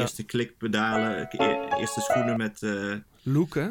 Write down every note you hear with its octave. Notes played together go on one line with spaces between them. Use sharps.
E5 F#5
C#4 A4 F5 D#7
C#5 G#5
D#5 E5 F#5